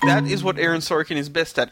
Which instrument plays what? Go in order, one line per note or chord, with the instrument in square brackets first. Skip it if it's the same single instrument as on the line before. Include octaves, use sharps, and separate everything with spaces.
[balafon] D3 C#4 B5